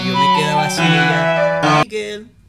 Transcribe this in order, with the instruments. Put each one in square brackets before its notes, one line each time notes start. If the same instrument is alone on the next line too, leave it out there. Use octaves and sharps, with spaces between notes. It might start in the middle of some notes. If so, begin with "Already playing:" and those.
Already playing: [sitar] F#3
[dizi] B5
A5
G5
[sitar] E3 [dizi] G5
[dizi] F#5
F#5
E5
E5
D5
[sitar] D3 [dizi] E5 F#5